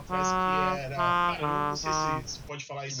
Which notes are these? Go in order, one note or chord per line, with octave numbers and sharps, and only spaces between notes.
F#3
F3
D3
D#3